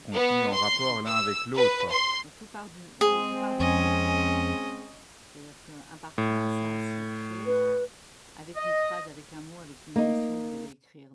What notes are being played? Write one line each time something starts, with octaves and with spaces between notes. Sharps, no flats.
B3
C6
E6
B4
C6
G#3 C4 G#4
F2 C#4 D#5
A2
B4
D#5
A#3 D#4